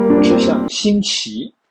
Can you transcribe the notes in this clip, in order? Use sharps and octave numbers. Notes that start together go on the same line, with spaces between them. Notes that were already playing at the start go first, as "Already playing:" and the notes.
Already playing: G3 A#3
D4
C4
A#3
C4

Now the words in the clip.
指向新奇。